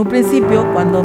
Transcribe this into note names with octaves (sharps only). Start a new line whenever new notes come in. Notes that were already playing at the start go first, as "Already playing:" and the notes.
G3
G3
A1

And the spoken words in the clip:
un principio, cuando